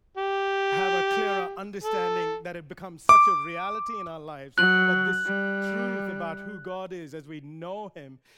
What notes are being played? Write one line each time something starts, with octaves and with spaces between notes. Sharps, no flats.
G4
A4
D6
F#3 F#6 F#7
G3